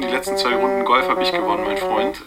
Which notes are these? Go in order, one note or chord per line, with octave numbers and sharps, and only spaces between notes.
F#3
G3
G3
F#3
F#3
F3
F#3
F3
F#3
G3
F#3
G3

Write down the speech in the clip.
Die letzten zwei Runden Golf habe ich gewonnen, mein Freund.